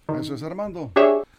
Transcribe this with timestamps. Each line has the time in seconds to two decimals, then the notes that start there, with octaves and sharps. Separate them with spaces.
0.09 D#3
0.96 D4 G4 G#4 C#5 E5